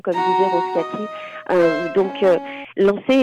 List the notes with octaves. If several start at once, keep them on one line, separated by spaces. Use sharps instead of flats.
F#4 A#5
D#5
C5 E5
C#4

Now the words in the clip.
comme disait Roscati. Euh, donc euh, lancer